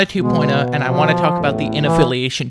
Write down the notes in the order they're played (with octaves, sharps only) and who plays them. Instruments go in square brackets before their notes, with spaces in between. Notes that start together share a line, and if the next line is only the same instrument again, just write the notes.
[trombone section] B2 [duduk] G#3
[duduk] F3
[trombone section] A1 E2 A2
[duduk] E3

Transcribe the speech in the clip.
a 2.0, and I want to talk about the inaffiliation